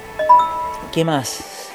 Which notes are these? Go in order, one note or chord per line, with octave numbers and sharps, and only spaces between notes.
D#5
B5
E6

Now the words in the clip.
¿Qué más?